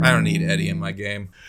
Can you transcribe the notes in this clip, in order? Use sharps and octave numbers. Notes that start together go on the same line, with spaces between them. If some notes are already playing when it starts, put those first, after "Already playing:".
Already playing: G2 E3 A3 C#4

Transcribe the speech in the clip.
I don't need Eddie in my game.